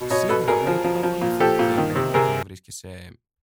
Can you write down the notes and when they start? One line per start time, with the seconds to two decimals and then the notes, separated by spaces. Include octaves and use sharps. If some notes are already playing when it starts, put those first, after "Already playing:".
Already playing: B2
0.10 B2 C#5 D#5
0.29 B2 A4 B4
0.48 B2 G#4 A#4
0.67 F3
0.84 F3
1.03 F3
1.21 A#2
1.40 F3 G4 A4
1.59 A#2
1.78 D#3
1.95 C3
2.14 C3 G#4 A#4